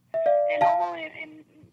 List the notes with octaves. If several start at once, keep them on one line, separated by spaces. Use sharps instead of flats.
E5
D5 F5
F5 A5